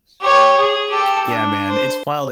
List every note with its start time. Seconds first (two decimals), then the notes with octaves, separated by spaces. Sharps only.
0.21 G4 C#5
0.56 G#4
0.90 G4 A4
1.28 D4
1.70 C5